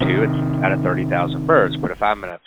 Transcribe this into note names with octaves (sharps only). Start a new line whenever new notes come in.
C3 D#3